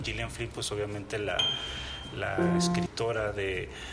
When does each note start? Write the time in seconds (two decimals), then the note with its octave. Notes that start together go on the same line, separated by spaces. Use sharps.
1.39 G7
2.38 F3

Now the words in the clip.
Gillian Flynn, pues obviamente la, la escritora de